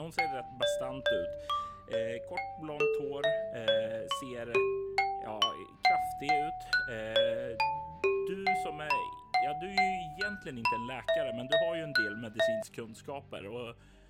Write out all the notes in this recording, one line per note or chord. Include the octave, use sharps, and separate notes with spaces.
G5
D5
D5
D6
C#5
G5
A4
E5
C#5
C#6
G4
G5
C#6
F#5
F#5
F#6
C#5
A5
G4
F#5
B5
F#5
F#5
F#6
B5
E5
E5
F#6
E5